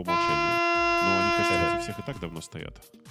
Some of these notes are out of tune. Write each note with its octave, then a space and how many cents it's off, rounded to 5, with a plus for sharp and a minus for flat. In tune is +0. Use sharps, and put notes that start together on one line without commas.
F4 -35